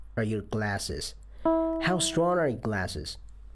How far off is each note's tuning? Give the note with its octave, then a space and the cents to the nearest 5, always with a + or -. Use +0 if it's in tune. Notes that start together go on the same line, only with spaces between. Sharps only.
E4 -20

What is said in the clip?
are your glasses，how strong are your glasses？